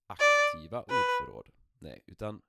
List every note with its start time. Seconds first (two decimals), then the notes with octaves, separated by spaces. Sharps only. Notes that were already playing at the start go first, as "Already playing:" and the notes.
0.20 D5
0.90 B4